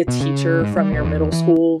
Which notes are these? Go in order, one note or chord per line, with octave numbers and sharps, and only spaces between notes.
B2
C#3
G#2
G3
B1
E2
E3